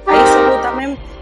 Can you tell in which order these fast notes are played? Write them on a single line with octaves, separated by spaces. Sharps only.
G4 D#4 A#4 C4